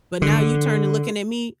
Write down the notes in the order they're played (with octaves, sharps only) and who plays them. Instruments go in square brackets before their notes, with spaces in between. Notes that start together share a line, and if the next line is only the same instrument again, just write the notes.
[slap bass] D3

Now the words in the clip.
But now you turn and looking at me.